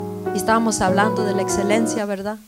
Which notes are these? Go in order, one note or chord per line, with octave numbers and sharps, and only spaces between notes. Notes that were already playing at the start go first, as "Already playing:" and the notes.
Already playing: G#2 F#3 G#4
F#4
A#2 F#3 C#5
B4
F#4
F#4
F4
D#4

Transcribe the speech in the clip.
y estábamos hablando de la excelencia, ¿verdad?